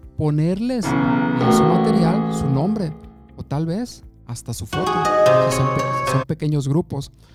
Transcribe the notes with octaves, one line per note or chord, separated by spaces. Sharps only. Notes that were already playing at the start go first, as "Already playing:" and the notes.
B1 C#3 E3
A1 A#3 F#4
G#4
F#4
G#4
D#5
C3
C#5
C#5
C3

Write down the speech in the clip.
ponerles en su material su nombre o tal vez hasta su foto, si son, pequeños grupos.